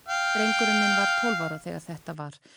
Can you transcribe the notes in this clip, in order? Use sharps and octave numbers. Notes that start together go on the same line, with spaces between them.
F5 G5